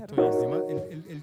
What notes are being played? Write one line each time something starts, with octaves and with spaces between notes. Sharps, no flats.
D#4 F#4 A#4 C#5